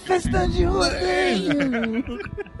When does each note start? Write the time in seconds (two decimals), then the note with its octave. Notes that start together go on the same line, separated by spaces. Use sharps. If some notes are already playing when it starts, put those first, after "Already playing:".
0.25 B3
0.36 E4
0.48 D#4
0.59 D4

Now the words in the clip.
Festa de rodeio!